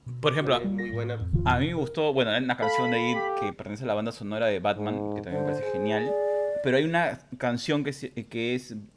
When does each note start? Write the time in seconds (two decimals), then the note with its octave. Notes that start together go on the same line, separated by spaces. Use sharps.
0.06 B2
0.25 D6
0.41 F#4
0.64 G3
0.78 A#6
0.92 A2
1.21 F2
1.35 F4
1.52 C3
1.77 A#4
2.62 A4 F5 B5
3.15 G4
4.76 G#2
5.31 D3 C5
5.64 G#4
6.07 D5